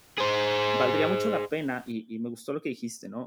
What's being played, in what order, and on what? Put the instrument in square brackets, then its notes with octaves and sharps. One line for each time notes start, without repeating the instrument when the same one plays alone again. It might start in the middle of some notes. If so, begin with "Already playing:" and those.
[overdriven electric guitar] G#4 C5